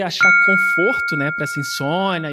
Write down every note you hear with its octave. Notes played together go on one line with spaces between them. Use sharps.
F6 C#7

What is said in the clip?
achar conforto, né, para essa insônia